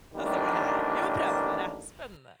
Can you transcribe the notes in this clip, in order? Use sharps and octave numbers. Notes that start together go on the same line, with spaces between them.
A1 D#3 G3 A#3 D4